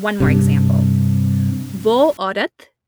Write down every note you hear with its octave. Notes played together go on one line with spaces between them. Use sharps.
G2 C3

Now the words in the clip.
one more example. वो औरत